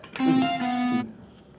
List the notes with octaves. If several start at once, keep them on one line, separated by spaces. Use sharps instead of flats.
C4
F5
B3